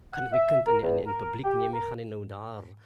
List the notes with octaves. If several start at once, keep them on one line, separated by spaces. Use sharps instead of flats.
F#5
E5
A#4
E2
A#4
G4
A#4